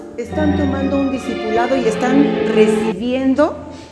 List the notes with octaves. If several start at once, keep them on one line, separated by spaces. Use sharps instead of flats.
F2 G3 A#6
D#6
F4 D5 F5
F3 A3 C4 G#4 A4